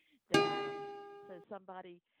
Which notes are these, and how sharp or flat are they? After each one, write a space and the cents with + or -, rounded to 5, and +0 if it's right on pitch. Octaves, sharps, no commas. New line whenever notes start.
G#4 -45